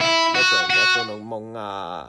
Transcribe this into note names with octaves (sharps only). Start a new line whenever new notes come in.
E4
F#4
F#4